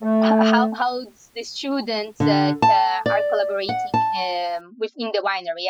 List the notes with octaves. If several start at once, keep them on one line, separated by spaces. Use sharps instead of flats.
A3
D3
A5
D5
F#5
A5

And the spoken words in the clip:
how how the students uh, uh, are collaborating um, within the winery.